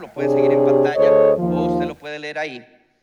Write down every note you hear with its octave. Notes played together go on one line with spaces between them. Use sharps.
C3 D4 G4 G#4 C#5
D2 G#4 A4 C5 C#5 D#5
D#2 F3